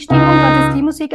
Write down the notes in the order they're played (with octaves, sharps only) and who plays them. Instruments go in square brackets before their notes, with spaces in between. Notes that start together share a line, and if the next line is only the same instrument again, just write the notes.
[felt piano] C#2 [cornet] D#4